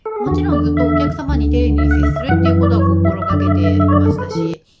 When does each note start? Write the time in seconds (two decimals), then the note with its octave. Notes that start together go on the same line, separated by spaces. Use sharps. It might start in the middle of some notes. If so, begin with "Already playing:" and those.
0.05 A4
0.16 G#4
0.26 D3 F#4
0.31 E2
0.52 D5
0.77 E5
1.28 D2 D3
1.78 E5
1.91 F#5
2.03 E5
2.16 E5
2.29 F#2 E3 F#5
2.45 E5
2.63 D5
2.79 C#5
3.05 E5
3.22 E5
3.29 F#2 D3 D5
3.40 D5
3.47 E5
3.64 E5
3.80 E5
3.88 C#5
3.93 D5
4.06 A4
4.18 B4
4.31 E3 A4